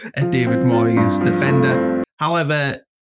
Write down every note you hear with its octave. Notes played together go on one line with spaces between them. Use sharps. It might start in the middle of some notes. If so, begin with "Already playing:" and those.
F3
C4
F4
G2
F3
A3
C4